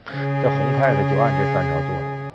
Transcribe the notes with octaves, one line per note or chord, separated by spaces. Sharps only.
C#3 G#4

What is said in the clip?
这洪太太就按这三条做的，